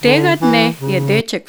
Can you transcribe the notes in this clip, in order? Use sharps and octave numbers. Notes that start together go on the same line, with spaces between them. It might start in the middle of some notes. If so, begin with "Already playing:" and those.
D3
E3
C#3